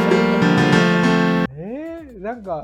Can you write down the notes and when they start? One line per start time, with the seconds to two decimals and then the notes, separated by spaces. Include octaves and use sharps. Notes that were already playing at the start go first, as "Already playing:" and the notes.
Already playing: F3 G3 A3 A#3
0.11 G3 A#3
0.42 D3 F3
0.58 D3 F3
0.72 F3 A3
1.03 A3 C4